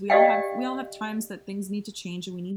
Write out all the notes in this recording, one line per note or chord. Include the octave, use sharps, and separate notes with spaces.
G4 D5 D#5 F5 G5